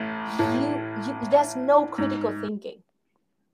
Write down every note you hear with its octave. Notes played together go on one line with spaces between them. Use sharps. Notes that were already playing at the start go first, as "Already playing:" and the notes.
Already playing: A1 A2
A1 A2
G#2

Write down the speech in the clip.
you you there's no critical thinking